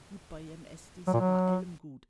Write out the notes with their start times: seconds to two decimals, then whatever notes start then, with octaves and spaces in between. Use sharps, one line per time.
1.07 F#3
1.13 A#2
1.20 F#3